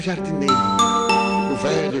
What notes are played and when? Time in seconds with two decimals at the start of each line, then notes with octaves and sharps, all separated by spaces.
0.17 G3
0.48 G2 E6
0.78 A#3 D6
1.09 G3 A5
1.39 G3
1.71 G3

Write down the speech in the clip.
jardineiro, o velho